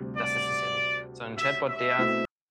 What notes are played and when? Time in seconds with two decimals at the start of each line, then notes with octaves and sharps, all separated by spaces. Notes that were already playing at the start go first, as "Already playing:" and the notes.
Already playing: D2 C3 G3
0.16 D5
1.38 E5
1.67 E5
1.98 B2 A3 C4 E4